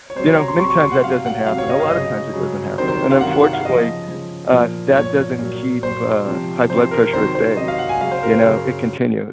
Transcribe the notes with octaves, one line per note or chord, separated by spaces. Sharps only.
C#5
C3 F#3 C5
C#5
A#5
C6
C3 F#3 C#6
C#6
C6
F#5
C3 F#3 F5
F#5
C3 F#3 F5
C#5
D#5
F5
C#3 F#3 D#5
C#3 F#3
C3 D#3 F#3 C5
C5
F5
C3 D#3 F#3 F#5
F#5
F#5
F5
C#3 F3 D#5
C#3 F3
A#2 F3
A#2 F3 C#5
A#2 F#3
A#2 F#3 C5
C3 F3
C3 F3 C5
A#4
C3 D#3 F#3 C5
C5
C3 D#3 F#3 D#5
F5
F#5
G#5
C#3 F#3 F5
C5
A#4
C5
C#3 F#3